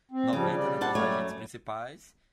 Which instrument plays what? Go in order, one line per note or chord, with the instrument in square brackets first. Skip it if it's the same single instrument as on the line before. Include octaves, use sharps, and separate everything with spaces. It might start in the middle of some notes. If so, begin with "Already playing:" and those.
[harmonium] C4
[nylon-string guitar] C#3 [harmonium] F3 G3
[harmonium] G3 D5
[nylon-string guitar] C5 F#5 A5
F#2 A3 C#5